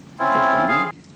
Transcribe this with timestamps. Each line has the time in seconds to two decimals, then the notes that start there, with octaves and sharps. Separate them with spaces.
0.19 C4 C#4 E4 F4
0.68 G#4 F5